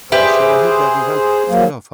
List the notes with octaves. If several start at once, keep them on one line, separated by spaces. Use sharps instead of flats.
G4 G#4 B4 C5 E5
F#3 A#3